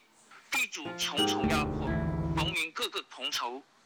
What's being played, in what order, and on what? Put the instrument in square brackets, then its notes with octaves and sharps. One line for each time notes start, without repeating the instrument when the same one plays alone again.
[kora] F3 F4
G#2 A#3 G4
[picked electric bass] E1 D2 A3
[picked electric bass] G#1 D2 E3 [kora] E4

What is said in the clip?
地主重重压迫，农民个个同仇。